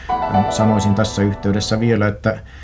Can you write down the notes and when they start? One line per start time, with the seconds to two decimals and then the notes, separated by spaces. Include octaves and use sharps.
0.09 E2 E3 A3 F#5 B5
0.22 E5 A5
0.34 D5 F#5
0.48 E5
0.59 E5 A5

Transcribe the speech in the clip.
sanoisin tässä yhteydessä vielä, että